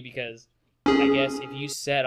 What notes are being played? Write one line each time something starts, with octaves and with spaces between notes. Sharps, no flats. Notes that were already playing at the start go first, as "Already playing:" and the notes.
C#4 G#4